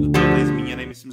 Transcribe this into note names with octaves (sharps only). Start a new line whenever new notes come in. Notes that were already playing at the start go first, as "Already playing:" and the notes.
Already playing: D2
D3 F3 G4